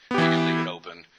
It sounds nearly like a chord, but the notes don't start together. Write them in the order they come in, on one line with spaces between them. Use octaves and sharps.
B3 G4 E3 E4